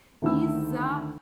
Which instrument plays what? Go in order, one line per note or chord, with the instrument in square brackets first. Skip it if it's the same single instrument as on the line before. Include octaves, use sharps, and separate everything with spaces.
[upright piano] D2 D3 D#3 A3 E4 E6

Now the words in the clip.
из-за